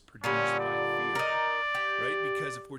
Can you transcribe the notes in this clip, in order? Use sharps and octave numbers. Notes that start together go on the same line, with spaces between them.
A#2 D3 G3 C#4
D5
D#4 A#4
G4